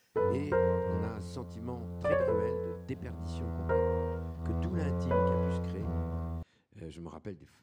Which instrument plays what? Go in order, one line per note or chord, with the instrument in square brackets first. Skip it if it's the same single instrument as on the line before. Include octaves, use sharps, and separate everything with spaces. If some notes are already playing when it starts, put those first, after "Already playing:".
[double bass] F#2 [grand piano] A4 B4
[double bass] F2 [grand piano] A#4 C5
[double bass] F2
F2
[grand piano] D5
C#5
C5
A4 B4
[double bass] E2
[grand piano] A#4 C5
[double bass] E2
F2
[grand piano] B4 C#5
[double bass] E2